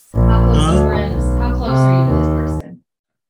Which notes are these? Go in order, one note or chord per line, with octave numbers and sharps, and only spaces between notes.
A#1
D2
B1
C3
D#2